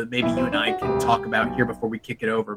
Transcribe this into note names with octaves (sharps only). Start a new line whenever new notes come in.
B1 A2 E3 E4
C4
D4
F#4
E1 D2 C3 G4
B1 B2